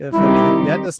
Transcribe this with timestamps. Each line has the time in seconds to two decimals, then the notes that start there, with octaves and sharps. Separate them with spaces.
0.13 D#3 G3 C4 D#4 E4 G4